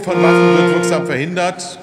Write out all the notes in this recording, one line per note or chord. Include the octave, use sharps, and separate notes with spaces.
F3 A#4